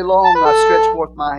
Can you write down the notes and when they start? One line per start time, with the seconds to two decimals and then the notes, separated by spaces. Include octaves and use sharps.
0.25 A5
0.35 B4
0.45 A4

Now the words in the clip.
long I've stretched forth my